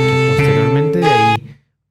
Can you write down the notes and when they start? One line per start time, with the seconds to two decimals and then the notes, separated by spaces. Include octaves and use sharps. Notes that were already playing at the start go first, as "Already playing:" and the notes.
Already playing: C3 A4
0.39 C#3
1.03 G#4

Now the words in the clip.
que posteriormente de ahí